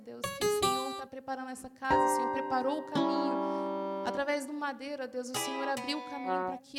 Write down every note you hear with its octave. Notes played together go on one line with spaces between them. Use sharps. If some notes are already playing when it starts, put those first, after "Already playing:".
C#5
G#4
G4
D4 G4 C5 A#5
G3 C#4 E4
E4 G4 G#4
B3
F#3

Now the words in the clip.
Deus, que o Senhor está preparando essa casa, o Senhor preparou o caminho Através do madeira, Deus, o Senhor abriu o caminho para que